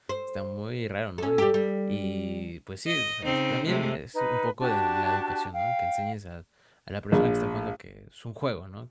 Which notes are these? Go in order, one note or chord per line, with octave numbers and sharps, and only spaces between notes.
C5
C#4 A4
G3 G4
G3
D#5
C#3 C4 D#4
C3 G#3 A3
D#4 B4
D4 F#4 G4 A5
F5 G5
A#1